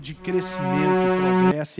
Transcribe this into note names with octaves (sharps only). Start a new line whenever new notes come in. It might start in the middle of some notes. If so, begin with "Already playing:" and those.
F#3